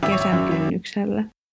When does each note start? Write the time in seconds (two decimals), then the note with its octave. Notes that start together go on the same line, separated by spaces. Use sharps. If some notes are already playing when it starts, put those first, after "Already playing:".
0.03 G#1 E5
0.12 C#5
0.21 E5
0.32 F#2 F#3 E5
0.51 E5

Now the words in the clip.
kesän kynnyksellä.